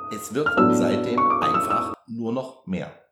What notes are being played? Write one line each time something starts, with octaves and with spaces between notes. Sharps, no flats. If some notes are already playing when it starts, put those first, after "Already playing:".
Already playing: D#6
F6
A2 F#3 B3 D4 E6
C#6
D6
D#6
E6
E6